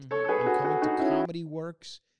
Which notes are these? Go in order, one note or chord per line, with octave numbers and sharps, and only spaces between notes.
A4 C#5
A4
G#4 B4
F#4 A4
F#4 A4
D#4 F#4
C#4 E4